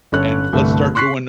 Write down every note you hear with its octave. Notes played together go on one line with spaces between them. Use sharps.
G1 C#4 A4 C#5 F#6
G1 C2 A3
C6 C#6 F#6 B6 C7